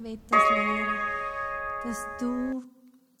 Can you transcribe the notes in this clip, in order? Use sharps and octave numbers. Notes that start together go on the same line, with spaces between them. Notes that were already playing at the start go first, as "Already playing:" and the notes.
G#4 C#5 D#5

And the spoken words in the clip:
will das lehren, dass du